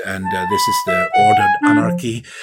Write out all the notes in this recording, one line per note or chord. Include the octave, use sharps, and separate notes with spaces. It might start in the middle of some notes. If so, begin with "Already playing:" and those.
A5
B5
E5
F#5
G#5
D4
F3